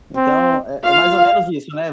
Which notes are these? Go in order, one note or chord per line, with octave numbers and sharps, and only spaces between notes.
C4
F4 F5